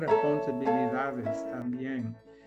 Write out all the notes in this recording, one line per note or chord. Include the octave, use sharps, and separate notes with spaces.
A4 C#5 E5 A#5
A4 C#5 F5 A5
C#4 E4 A#4 E5